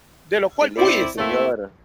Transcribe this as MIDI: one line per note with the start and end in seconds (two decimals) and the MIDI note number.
0.76 1.08 60
0.76 1.08 64
0.76 1.08 74
1.18 1.45 57
1.18 1.45 58
1.18 1.45 60
1.18 1.45 64
1.18 1.45 76